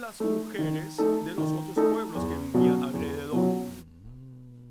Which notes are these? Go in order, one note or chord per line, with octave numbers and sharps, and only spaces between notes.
A3 D#4
D#3
A3 D#4 A4
D#3
A3 D#4 A4
E2
B2 F#3 C#4 F#4
E2
B2 F#3 C#4 F#4